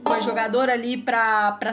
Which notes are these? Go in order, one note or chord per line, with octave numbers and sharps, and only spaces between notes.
D4 D#4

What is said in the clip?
Uma jogadora ali para